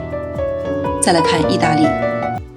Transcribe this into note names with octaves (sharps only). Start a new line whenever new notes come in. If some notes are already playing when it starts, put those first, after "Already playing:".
Already playing: E2 B2 E5
D5
C#5
F#2 D3 C#5
B4
B4
A#4
A#2 D5
F#5
E5
D5
A#2 F#5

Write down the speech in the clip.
再来看意大利。